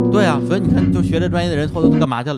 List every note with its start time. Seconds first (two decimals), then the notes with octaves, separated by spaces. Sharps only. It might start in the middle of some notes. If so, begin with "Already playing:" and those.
Already playing: A#2 F#3 B3
0.65 G#1 F#2 F3
1.83 D#3 A#3 D4